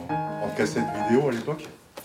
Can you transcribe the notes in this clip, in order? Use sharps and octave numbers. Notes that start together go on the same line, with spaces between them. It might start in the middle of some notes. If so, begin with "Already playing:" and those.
D#3 G#5
G#3
G#3
D#3
D#3 G#5
F5
G#3
G#5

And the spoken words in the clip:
en, cassette vidéo à l'époque.